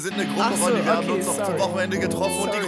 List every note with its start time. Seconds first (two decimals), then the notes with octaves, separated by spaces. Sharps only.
0.11 G#2 G#3 C#4
0.98 C#3
1.47 F3
1.95 F2 E3
2.24 F#3 A4